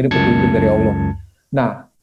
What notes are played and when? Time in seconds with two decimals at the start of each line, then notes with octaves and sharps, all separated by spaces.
0.11 C#2 F#2 A5 G#6 C#7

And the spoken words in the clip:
ini petunjuk dari Allah. Nah